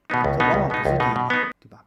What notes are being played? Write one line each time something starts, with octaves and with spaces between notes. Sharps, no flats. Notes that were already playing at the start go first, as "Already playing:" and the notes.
B2 B3 D#4
C#2
B2 B3 D#4
C#2
B2 B3 D#4
C#2
B2 B3 D#4
B2
B3 D#4